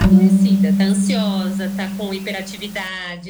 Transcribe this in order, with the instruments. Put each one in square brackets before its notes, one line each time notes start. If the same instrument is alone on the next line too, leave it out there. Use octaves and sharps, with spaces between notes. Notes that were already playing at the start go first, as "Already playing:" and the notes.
[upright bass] F#3 G3